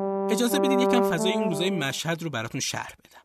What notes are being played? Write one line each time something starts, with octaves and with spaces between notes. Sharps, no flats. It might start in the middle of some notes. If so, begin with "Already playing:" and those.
Already playing: G3
G3
A3
G3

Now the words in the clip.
اجازه بدید یکم فضای اون روزای مشهد رو براتون شرح بدم.